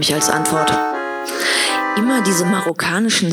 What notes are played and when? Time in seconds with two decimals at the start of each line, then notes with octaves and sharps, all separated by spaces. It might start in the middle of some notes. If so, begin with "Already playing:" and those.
0.16 D#4 F#4 A4
0.53 D#4 F#4 A4
0.91 C#4 F4 G#4
1.29 C#4 F4 G#4
1.66 C4 D#4 G4 B4 D5
2.04 C4 D#4 G4 B4 D5
2.41 G4 B4 D5 G5